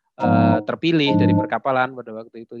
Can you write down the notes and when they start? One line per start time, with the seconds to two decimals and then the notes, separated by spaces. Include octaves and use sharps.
0.21 G#2 F3 G#3 B3 D#4
1.07 G#2 F3 G#3 D4